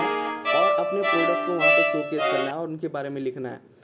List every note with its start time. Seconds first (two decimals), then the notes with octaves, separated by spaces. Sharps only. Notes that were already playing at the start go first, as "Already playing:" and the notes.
Already playing: A#3 D#4 G#4
0.44 D5 E5
1.02 D4 G4 D5 E5
1.60 D5 E5
2.18 C#4 F#4 D#5 F5